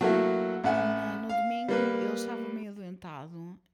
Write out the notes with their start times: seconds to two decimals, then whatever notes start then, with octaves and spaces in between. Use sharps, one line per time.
0.01 F#3 A3 A#3 E4 F#4
0.64 A1 E5 F#5 G#5
1.29 F5
1.68 G3 A#3 B4